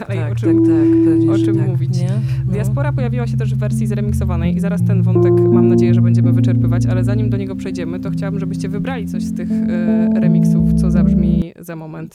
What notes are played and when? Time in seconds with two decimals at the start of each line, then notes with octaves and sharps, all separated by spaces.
0.09 A#2
0.45 E4
0.81 E4
1.17 A#2
1.54 C3
1.90 C3
2.26 C2
2.63 C3
2.99 A3
3.35 C3
3.71 A3
4.07 E2
4.44 F3
4.80 A#2
5.15 F4
5.52 A#3
5.89 A#2
6.24 C4
6.61 A#1
6.97 C4
7.33 G3
7.70 C4
8.06 E3
8.42 C4
8.79 F3
9.14 A3
9.50 A3
9.87 A3
10.23 E3
10.59 C2
10.95 G3